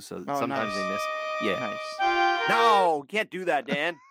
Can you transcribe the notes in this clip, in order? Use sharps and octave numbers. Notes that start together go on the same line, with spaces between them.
D#5 D6
F4 G4 G5
A#4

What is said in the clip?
So oh, sometimes nice. they miss. Yeah, nice. No, can't do that, Dan.